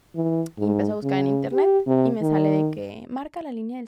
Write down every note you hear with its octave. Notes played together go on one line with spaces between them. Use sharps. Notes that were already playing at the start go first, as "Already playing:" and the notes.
E3
G#2
C#3
G4
C3
D#3